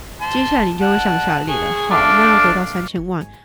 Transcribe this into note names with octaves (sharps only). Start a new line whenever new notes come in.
A5 C6
F#5 A5
G#4 C#6
A3 D4 F5 D6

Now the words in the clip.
接下来你就会向下列了。好，那要得到三千万，